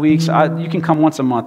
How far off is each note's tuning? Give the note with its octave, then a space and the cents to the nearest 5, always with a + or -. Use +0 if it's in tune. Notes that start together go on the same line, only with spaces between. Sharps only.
E3 -10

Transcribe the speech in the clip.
weeks, I, you can come once a month.